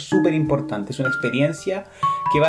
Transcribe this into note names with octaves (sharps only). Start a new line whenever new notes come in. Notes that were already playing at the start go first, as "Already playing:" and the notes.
D#4
F6
C#6
B5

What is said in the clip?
súper importante. Es una experiencia que va